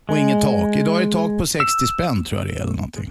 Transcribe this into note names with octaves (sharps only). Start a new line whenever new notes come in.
G#3
E6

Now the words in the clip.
Och inget tak? Idag är det tak på 60 spänn tror jag det är eller någonting.